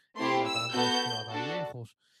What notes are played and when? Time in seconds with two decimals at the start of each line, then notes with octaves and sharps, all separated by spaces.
0.17 A3 C4 E4 G4 C6
0.45 E6
0.73 B3 F#4 A4 G6
1.30 D4 F#4 A4